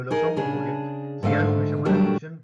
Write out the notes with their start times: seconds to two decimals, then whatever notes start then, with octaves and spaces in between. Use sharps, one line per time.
0.11 D#4 G#4 A#4
0.36 C#3 D4 G#4
1.23 G#2 D3 A3 F5
1.85 D#3 F#3 G3 A3 D4